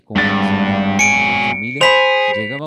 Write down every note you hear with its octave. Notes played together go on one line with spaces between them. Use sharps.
G#1 G2 A6
B2 G#5 C#7 D7
G#4 C5 B5 B6 F7